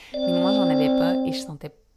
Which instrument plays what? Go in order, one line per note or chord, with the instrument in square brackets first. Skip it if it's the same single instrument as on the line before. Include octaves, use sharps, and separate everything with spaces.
[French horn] C4 [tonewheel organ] D5